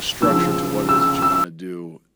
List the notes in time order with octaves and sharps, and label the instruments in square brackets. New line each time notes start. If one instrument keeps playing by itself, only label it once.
[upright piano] C#2 C#3 F3 E6
E6
E6